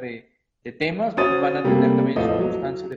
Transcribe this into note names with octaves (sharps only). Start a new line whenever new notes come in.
C#4 F#4 C5 D#6 A6 D#7
C3 G3 A3 A#3
A1 E2 F3 A3 F4 D#5
F#3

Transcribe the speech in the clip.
de, temas. Van a tener también su constancia de